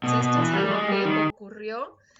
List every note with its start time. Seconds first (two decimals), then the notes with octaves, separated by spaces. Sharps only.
0.04 B2
0.20 B2
0.37 E3
0.54 G3
0.66 G3
0.71 G#3
0.88 G3
1.05 D#3